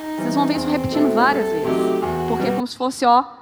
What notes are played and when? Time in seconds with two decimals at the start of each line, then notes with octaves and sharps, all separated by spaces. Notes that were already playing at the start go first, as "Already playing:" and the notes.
Already playing: D#4
0.18 E3 G3 C4
0.54 E2 C4
0.91 B2 A3 E4 A4
1.28 C2 A4
1.65 C3 F#3 A3 D#4 G4
2.02 E2 F#4
2.39 B2 G3 B3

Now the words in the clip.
Vocês vão ver isso repetindo várias vezes porque é como se fosse, ó,